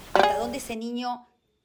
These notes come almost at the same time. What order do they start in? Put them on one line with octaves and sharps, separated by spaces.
G3 G4 G#4